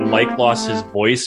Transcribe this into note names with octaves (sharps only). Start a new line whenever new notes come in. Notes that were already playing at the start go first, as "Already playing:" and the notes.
Already playing: G#3 A#3 C4 E4 G4
A3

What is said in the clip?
Mike lost his voice